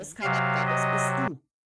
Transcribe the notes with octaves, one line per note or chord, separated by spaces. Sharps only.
C3 F#3 F5
D#5